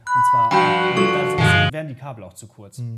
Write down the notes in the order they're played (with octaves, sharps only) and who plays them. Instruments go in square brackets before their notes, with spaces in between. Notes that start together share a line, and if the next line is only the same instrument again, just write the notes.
[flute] B5 [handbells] F#6
[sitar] G2 F3 [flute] F#4 [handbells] G5 B5 G6
[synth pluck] G3 F4 [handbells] D4 A4 C#6 [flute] F#4
[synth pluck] G2 B2 D3 [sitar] F3 G#3